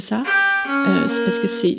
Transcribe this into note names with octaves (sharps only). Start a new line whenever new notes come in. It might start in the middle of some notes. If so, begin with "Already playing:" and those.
G4
C#4
A#3